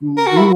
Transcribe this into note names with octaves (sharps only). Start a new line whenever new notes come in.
A#4
F#4
E4